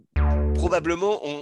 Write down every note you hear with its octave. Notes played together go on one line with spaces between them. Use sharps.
D2